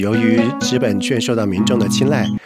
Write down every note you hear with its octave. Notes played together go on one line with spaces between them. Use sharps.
B3
C#4
B3
G#2 B2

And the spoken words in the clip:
由于纸本券受到民众的青睐，